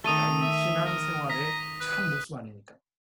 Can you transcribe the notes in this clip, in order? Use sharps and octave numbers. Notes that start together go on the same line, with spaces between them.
D#3 A3 A4 D#6 D#7 G7
E5
A#4
A#5 B6
B4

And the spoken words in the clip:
이 신앙생활의 참 모습 아닙니까?